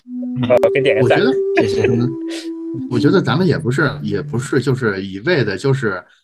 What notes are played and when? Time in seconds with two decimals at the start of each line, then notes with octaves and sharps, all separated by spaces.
0.06 B3
0.53 G4
1.95 E4
2.43 E4
2.78 C4
2.90 D4
3.13 F#3
3.27 D3
3.37 E3
3.61 D3